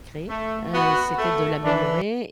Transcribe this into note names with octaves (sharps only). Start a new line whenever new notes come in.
A3
B3 F#4
A3
E3 D4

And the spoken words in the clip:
créées, euh, c'était de l'améliorer